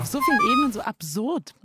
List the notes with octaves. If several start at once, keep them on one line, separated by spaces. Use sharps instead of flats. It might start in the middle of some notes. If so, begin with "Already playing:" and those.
C6
G#5
D6
D#6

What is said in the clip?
Auf so vielen Ebenen so absurd.